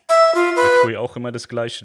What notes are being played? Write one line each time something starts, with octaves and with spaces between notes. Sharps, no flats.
E5
F4
B4